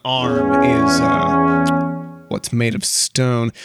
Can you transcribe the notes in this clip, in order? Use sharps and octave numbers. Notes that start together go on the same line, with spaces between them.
E2 C#4